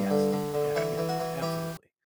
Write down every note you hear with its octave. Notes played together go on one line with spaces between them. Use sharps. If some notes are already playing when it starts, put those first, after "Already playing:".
Already playing: G2
D3
D3
D3
E3 E5
E3
F#4
E3
E3 G4